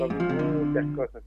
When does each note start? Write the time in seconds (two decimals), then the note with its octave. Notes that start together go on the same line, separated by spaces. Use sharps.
0.10 G#2
0.20 F3
0.29 C3
0.39 D3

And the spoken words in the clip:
abrir muchas cosas